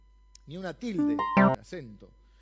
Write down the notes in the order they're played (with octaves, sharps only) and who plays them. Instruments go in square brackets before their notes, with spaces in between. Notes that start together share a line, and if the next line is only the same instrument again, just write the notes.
[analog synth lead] D4
[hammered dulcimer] A#5 [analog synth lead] C6
[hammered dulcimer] C3 [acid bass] G3